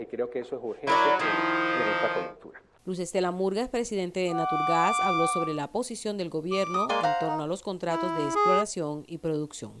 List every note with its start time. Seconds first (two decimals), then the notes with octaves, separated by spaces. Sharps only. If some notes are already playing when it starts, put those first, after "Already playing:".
0.87 F#3 E4 A#4 D5 B5
1.20 D#3 F3 E4 D#6
4.29 F#5 D6
6.51 D6
6.74 D#6
6.89 G#3 A#3 D5 G#5 C6
7.03 C5 F5 F#5 A#5
7.27 D#4
7.90 E4
8.35 G#4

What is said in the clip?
y creo que eso es urgente en, en esta coyuntura. Luz Estela Murgas, presidente de Naturgas, habló sobre la posición del gobierno en torno a los contratos de exploración y producción.